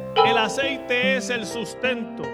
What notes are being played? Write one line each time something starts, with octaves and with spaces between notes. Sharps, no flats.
A4 A#4 G5 G#5 B5 E6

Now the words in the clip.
El aceite es el sustento.